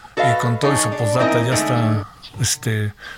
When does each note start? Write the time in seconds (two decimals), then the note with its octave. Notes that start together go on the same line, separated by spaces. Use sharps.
0.17 F#4 A4 B4 D#5 F5
0.62 F3 D#4 G#4 A4 B4 C#5
0.92 D4
1.19 E3 C4 D#4 E4 A#4 D#5
1.51 D3 G#3 A3 D#4